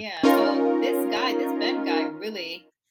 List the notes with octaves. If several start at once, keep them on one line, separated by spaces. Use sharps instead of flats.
C#4 D#4 F4 A#4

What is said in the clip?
Yeah, so this guy, this Ben guy, really